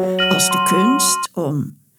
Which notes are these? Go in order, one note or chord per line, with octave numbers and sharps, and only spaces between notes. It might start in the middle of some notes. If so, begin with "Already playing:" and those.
Already playing: F#3 F#4
F6 A#6 D#7 F#7
C6